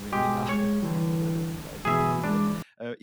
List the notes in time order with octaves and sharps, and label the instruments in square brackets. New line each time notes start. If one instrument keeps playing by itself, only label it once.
[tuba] B2 [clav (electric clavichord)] G#3 G4
[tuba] G#3 [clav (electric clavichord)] C#5
[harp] D3 G3 [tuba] E3
[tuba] B2 [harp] E3 [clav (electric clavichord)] G#4 E5
[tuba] G#3 [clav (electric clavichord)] D4 [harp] D6